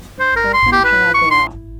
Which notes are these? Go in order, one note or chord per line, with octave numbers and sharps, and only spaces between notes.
C5
A#4
C6
G4
B4
C#6
C6